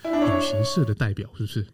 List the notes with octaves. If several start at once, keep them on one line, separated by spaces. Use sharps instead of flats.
E4
D4
C#5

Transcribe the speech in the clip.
旅行社的代表是不是？